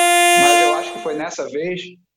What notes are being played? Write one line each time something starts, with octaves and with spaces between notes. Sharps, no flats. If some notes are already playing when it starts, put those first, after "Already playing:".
Already playing: F4